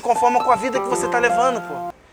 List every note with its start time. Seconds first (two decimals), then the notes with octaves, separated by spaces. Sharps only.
0.15 A5
0.40 E6
0.75 G3
0.91 F3
1.03 C5
1.29 F5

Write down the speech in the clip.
conforma com a vida que você está levando, pô.